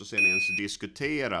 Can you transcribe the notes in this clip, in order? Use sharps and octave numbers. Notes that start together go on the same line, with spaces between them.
D#7